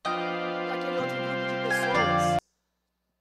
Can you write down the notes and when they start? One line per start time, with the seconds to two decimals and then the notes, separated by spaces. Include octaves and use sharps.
0.05 F3 B3 D4 F4 C5 D#5 G5
0.99 C3 G3 C4 F4 C5
1.70 G#5
1.83 G5
1.94 F2 D3 F3 D5 F5